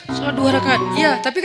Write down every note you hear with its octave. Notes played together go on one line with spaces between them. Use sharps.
C2
C2
G#2 C6
F#3 B5
B2 C6
C#6
F#3
A#5
G#3 A5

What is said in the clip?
sholat dua rakaat. Iya, tapi